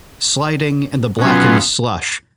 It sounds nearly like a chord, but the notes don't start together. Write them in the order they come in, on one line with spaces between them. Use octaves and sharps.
B2 C#4 F#3 F4 B3